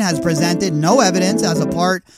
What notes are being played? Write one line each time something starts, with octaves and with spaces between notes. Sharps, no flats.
C4 E4
C4 E4
A3 D4
A3 D4
C4 E4
A3 D4
E3 A3
E3 A3
G3 C4
C4
A3